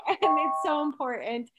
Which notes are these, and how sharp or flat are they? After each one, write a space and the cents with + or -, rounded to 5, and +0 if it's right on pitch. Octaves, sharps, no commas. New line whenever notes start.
D#5 +45 G5 +0 C#6 -10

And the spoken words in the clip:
And it's so important.